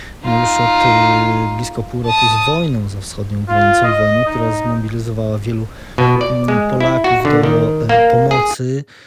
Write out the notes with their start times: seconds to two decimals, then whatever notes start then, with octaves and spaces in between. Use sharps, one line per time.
0.24 D#4 F4
2.05 A5 D#6
3.49 F4
3.84 D#5
4.27 D#4
5.98 B2
6.21 D5
6.48 G#3
6.80 E4
7.04 F#4
7.25 D3
7.43 D#3
7.89 A#3
8.31 G#4